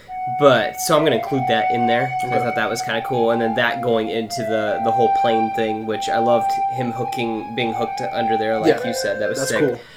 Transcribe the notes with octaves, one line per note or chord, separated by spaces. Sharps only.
F#5
E5
F#5
F5
G5
F#5
G#5
G5
G#5
G5
F5
F5
E5
F5
G5
G5
G#5
G5
G#5
G5
G#5
G5
F#5
G5
G#5
G5
G5
F#5
F5
D5
B4
C5
C5
B4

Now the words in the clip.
but so I'm gonna include that in there. 'cause I thought that was kind of cool, and then that going into the the whole plane thing, which I loved him hooking, being hooked under there, like Yeah, you said, that was that's sick. cool.